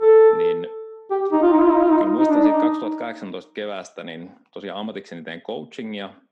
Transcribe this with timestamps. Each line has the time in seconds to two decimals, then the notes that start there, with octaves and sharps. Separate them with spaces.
0.01 A4
1.11 G4
1.32 D#4
1.43 F4
1.53 D#4
1.61 F4
1.72 D#4
1.81 F4
1.91 D#4
2.19 D#4
2.30 D4
2.43 D#4